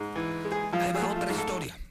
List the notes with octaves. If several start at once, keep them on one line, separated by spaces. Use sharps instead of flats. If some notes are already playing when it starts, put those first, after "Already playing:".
Already playing: G#2
E3
G#3
G#4
F3 F4
G#4
A3
F4
G#2
A4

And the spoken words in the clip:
Ahí va otra historia,